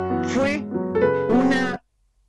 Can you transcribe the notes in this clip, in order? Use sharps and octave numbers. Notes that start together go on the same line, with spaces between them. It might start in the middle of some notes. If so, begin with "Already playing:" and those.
Already playing: F#2 F#4
E3 B3
G#2
F#3 B3
A4
C#3 B4
F#3 B3